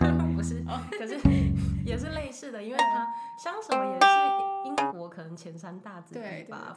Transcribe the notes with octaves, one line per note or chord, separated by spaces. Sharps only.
E2
D1 C#2 F#2 C#4
A#5
C4
G4
C#3